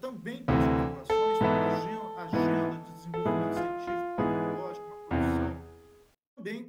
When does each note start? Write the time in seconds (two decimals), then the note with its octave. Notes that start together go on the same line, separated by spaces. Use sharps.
0.48 D2 C3 E3
1.10 A4
1.41 G#2 E3 B3 E4
2.33 G#2 E3 B3 E4
3.14 A4
3.25 G#2 E3 B3 E4 G#4
3.56 F4
3.87 F4
4.18 G#2 E3 B3 E4 G#4
5.11 E2 C3 E3